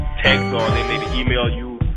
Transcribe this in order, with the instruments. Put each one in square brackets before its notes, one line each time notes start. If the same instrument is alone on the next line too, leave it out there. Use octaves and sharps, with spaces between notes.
[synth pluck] G#2 G3 F6 [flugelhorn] G4 [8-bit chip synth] F#6 C#7
[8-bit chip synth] G#4 D5 D#5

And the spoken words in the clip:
text or they maybe email you